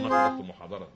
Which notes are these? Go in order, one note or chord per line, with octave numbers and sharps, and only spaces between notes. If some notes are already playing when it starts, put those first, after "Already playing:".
Already playing: C4
F4 G#4 C5